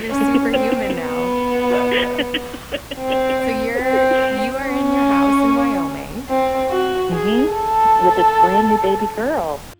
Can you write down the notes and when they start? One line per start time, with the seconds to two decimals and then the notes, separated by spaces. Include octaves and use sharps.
0.10 C#4
0.52 C4
0.93 B3
2.99 C4
3.81 C4
4.64 C#4
6.29 C4
6.70 F#4
7.12 G#4
7.53 A4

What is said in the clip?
You're superhuman now. so you're you are in your house in Wyoming. Mhm. With this brand new baby girl.